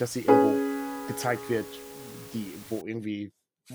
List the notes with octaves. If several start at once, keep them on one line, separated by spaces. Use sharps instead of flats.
C#4 G#4 B4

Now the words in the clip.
dass sie irgendwo gezeigt wird, die, wo irgendwie,